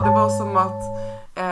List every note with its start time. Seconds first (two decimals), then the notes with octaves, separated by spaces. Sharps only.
0.01 G#2 C#5 A5